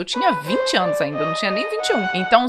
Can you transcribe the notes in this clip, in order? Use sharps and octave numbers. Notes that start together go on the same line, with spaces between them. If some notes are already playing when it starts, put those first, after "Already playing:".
B4
C5
D5
D#5
D#5
F#5